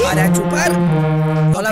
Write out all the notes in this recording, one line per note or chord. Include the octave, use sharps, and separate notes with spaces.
D#3
F3
F3
F3
F3
D#3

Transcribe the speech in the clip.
Para chupar. Con Ok.